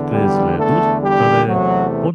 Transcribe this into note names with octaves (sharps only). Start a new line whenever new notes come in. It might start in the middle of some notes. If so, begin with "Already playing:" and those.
Already playing: E2 D3 B3
G3 G4
A3 A4
G3 G4
E2 C3 E3 F#3 A3 F#4